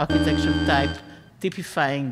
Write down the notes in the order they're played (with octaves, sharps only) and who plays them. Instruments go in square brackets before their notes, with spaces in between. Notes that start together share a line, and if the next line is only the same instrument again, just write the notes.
[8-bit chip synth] E2 G6 [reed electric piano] D4 D#4